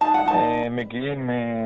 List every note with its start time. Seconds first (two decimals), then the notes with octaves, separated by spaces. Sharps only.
0.01 D#4 A5
0.14 F#5
0.26 D#4 A5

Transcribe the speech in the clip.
אה, מגיעים אה,